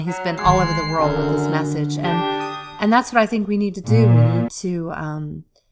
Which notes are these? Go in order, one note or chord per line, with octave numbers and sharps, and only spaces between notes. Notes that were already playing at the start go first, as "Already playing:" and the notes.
F#3
G#3 C7
F#2 D3
D4 G4
D#6
A#2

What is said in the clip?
He's been all over the world with this message, and and that's what I think we need to do. We need to um,